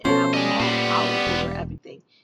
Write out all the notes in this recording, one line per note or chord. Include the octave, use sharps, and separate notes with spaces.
B2 F3 C#4 A4 C5
G3 G#3 D#5
A#2 B3 C5
E1